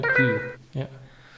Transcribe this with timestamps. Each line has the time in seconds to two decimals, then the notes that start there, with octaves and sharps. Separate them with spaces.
0.03 A#4
0.09 C5
0.16 B4